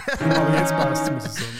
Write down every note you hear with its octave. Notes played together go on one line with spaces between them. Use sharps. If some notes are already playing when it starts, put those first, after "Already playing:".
D#3 E3 C#4 D#4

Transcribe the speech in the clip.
Aber jetzt passt, muss ich sagen.